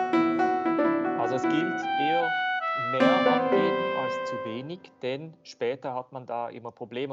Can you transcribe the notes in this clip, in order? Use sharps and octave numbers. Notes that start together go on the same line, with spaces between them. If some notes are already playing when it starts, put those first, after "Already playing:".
Already playing: F#4 E5
E4
F#4
E4
D4
E4
F#4
F#4
E4 F#5
G5
F#5
E5
C4 D5
B3
C5
G3